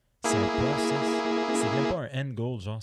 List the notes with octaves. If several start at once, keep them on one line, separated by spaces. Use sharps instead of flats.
A#3 E4 G#4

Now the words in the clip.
c'est un process. C'est même pas un end goal, genre.